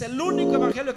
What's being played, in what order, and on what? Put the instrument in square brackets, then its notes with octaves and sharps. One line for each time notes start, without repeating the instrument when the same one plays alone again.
[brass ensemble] F3 A#3 C#4 F4 G#4